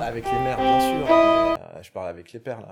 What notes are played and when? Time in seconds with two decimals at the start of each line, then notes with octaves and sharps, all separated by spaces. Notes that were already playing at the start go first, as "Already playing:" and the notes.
0.24 G4
0.58 C4 G4
1.06 E4 D#5